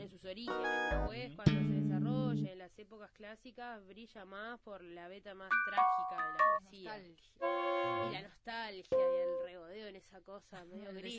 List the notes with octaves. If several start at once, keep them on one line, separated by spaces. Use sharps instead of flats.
B3 D#4 F#4 A#4
G#5
G#1 D5
D3 G#3 A3
D6 F#6 G6 D7
F#5 B5 C#6 D6
D#6 A6
D#5 C#6 D6 A6 A#6
C4 F4 C#5
C5